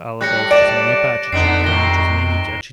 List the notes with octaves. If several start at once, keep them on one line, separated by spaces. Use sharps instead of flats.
A2 G3 F#6 A#6 C#7
D5 D7 E7
F2 D3 B3 D#4 C7 D7
C3 D#3 A#6 G7